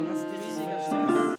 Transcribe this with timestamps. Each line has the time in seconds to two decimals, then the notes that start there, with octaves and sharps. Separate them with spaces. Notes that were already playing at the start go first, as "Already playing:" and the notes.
Already playing: F3 D#4
0.57 D#3
0.91 D4
1.05 C3 F4
1.15 D3